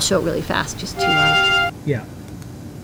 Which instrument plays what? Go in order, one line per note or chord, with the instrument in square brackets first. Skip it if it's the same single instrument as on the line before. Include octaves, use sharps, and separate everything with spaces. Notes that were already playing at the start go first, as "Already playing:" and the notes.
[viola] G4 [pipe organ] F5